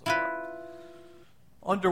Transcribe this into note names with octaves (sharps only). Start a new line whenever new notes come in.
E4 F4 B4